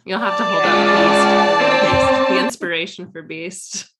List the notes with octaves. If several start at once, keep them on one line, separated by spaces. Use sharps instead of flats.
D5 A5
G#3 F4
C4